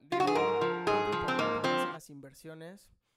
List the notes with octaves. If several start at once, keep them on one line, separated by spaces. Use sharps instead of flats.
F4
F#4
G#4
G#2 A#4
F3
G#2 G#4
F3
C4
G#2 A#3
F3 C4